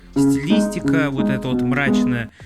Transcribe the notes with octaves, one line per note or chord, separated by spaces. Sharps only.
C#3
G#3 D#4
C#3
G#3 D#4
B2
G#3 B3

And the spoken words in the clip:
стилистика вот эта вот мрачная.